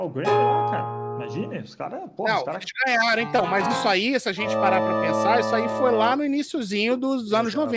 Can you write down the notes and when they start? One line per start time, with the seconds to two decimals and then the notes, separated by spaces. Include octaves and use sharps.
0.25 A#2 C4 G#4 G#5
3.16 D3 G4
3.40 G#3 B3
3.59 B2 E3 F3 G3 A#3 C#4
3.70 C4 E4
4.37 A2 E4 D5 D#5 A5